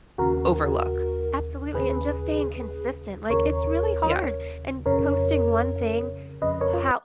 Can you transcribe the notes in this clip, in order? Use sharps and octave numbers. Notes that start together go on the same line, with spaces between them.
D#2 C#3 F#4 A#4
D#2 C#3 G#4 B4
D#2 C#3 A#4 C#5
F2 C#3 A#4 C#5
F2 C#3 B4 D#5
A#4 C#5
F4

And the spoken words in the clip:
overlook. Absolutely. And just staying consistent. Like it's really hard. Yes. And posting one thing, how